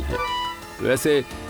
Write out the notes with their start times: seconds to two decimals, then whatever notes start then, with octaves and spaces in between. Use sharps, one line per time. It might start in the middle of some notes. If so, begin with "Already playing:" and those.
0.13 B4
0.18 D6
0.23 B5